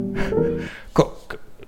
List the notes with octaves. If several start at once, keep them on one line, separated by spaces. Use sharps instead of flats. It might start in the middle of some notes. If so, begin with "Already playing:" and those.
Already playing: B1 A#2 G3
G3
A4
E2 A#4